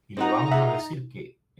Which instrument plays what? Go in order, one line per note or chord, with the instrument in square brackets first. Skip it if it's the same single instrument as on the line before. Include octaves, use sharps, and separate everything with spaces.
[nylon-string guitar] C4 F4 F#5 [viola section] D#4 A#5
[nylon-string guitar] F4 G#4 F#5 [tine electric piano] E5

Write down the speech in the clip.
Y le vamos a decir que